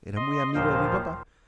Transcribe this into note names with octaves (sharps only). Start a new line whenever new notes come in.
D#5 C6
D#2 A#2 F3 C5 F5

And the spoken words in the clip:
era muy amigo de mi papá